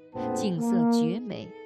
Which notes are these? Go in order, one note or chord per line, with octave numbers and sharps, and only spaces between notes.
A#1 F2 A2 B3 C4 A5
A#3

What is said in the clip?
景色绝美，